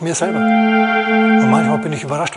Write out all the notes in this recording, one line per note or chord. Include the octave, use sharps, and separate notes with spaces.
A3 F5 G5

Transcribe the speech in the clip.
mir selber. Und manchmal bin ich überrascht,